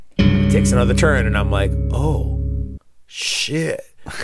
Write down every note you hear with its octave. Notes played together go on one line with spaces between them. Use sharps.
C2 G2 C#3 F#3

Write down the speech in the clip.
it takes another turn, and I'm like, oh, shit,